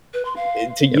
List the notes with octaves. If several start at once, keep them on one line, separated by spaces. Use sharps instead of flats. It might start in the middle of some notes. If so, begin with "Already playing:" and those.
B4
C6
F5